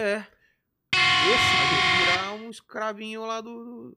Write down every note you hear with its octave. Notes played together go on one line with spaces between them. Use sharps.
F4 F#4